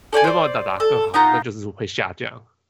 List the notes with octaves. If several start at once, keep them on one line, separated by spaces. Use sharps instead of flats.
A4 D5 G5 G#5
C5 D5
A4
B3 D#4 F4 A#5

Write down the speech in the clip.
没有办法打打更好，那就是会下降。